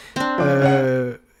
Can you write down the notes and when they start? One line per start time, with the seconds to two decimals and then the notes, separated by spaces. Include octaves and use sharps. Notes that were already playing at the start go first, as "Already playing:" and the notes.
0.16 C4 D4
0.38 F3 D6
0.62 C#3 C#4 F#5